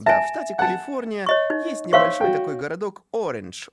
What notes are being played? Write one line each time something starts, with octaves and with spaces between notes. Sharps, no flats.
E5 G#5 A5
F#5 A5
C#5 D#5 C#6
D#4
C5 C#5 E5 F5 C6 C#6
F#4 G5